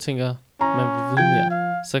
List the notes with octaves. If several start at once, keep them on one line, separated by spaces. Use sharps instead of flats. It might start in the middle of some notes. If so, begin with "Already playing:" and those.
C#4 A#5
F3 G5 G#6
F5